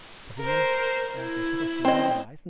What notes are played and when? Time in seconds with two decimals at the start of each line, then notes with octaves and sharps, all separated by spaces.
0.39 A#4 C5
1.19 E4
1.85 C4 D#5